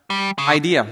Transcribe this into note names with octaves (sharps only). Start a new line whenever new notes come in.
G3
C#3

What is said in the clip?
idea.